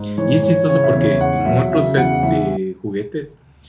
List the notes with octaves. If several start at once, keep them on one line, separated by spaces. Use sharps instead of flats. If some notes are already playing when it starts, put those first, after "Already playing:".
Already playing: G#2
E3 C#5
E3 C#5
C#3 C#5
E5
E2 C#5
E2 F#5
F#3 E5
C#3 E5
E2 F#5
E3 E5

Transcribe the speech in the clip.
Y es chistoso porque en otro set de juguetes